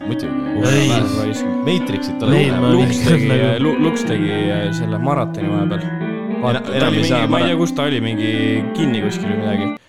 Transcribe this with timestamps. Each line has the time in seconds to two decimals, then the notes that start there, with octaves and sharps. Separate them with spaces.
0.01 C#4 D#4
0.23 C4 D4
0.46 C#4 D#4
0.68 C#4 D#4
0.90 C4 D4
1.26 D4
1.35 B3 C#4
1.72 C#4
1.80 C4 D4
2.25 D4
2.33 C#4
2.41 C4
2.48 B3 C#4
3.61 A#3 C4
3.73 B3
3.83 G#3 A#3
4.05 D#3 F3
4.28 D#3 F3
4.51 E3
5.40 D#3 F3
5.70 E3 F#3
6.01 G3 A3
6.30 G#3 A#3
6.67 C#4
6.75 C4 D4
7.13 D#4
7.20 C4 D4
8.11 C#4 D#4
8.33 C4 D4
8.55 G3 A3
8.78 F#3 G#3
9.01 F3 G3
9.23 G3 A3
9.58 D4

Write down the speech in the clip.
muidugi. Ei. Matrixit ma näinud Lux tegi nagu-, Lux tegi äh, selle maratoni vahepeal. vaata, ta oli mingi, ma ei tea, kus ta oli, mingi kinni kuskil või midagi.